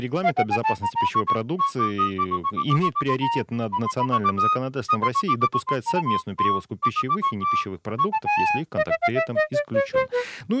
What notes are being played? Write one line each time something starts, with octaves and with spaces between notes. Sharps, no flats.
F5
F#5
G#5
A5
A#5
A#5
B5
C#6
C#6
C#6
D6
D#6
D6
C#6
C#6
D6
D6
C#6
D6
C6
A#5
B5
C6
B5
C#6
D6
D#6
D#6
C6
C#6
D6
D6
C#6
C6
A#5
A5
C6
C6
C#6
D6
D#6
D6
C#6
D6
C#6
A5
G#5
A5
G#5
D#5
E5
F5
E5
D#5
D5
C#5
C5
B4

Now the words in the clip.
регламент о безопасности пищевой продукции имеет приоритет над национальным законодательством России и допускает совместную перевозку пищевых и непищевых продуктов, если их контакт при этом исключен. Ну